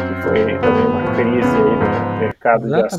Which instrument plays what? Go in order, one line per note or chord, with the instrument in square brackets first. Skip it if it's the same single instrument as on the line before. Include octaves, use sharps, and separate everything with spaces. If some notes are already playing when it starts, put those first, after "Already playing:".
Already playing: [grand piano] F#2 C4
F#2 C#3 F3
G2 D#3 B3
A2 F3
E2 C#3 E3 B3
G#2 F3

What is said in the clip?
Que foi também uma crise aí no mercado Exatamente.